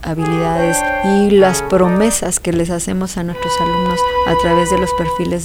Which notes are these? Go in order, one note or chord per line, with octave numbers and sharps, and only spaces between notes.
D3 E3 G4 G#4
D4 C5 C#5 G5
C#3 C#4 A4
D#4 D5
B4 B5